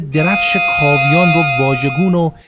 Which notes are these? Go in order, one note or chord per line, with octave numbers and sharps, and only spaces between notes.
F5 D#6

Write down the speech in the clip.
درفش کاویان رو واژگون و